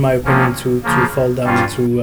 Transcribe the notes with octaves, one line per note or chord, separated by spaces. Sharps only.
C3 F3 A#3 C#4
C#3 F3 A#3
G2 G3 C#4 F4